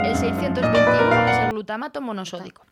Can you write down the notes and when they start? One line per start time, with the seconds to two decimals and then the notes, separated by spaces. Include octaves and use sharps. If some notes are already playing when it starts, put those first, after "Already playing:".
Already playing: F#2 G#3 B3 F5 F#5
0.14 F#2
0.38 F3
0.63 A#2 D#5
0.75 D5
0.86 A#2 B4
0.99 A#4
1.11 A#2 F5
1.27 F#5